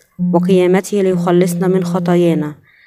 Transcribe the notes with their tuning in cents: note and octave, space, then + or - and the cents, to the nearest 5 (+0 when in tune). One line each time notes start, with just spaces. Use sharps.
F3 +30
F3 -20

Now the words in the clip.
وقيامته ليخلصنا من خطايانا.